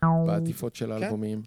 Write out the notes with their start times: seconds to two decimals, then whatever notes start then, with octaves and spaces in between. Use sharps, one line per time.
0.02 E3